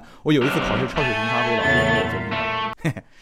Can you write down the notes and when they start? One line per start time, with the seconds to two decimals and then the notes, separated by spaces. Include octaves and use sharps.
0.41 B1 C3
0.96 A3 G#5 A5
1.59 E2 C#3 A6
2.02 A#2
2.32 A3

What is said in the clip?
我有一次考试超水平发挥，老师认为我作弊啊，